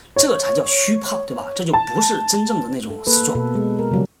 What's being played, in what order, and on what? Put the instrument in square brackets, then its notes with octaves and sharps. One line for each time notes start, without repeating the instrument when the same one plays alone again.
[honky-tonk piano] C#5
A5
[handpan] A4
A#3 A4 B4
B2 A4
G#3
A#4
C#3 F#3 G3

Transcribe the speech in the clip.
这才叫虚胖，对吧？这就不是真正的那种死壮。